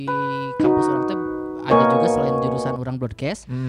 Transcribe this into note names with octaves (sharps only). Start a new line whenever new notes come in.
B4
D#4 F#4
B2 A#3 A#4 C#5 G#5 C#6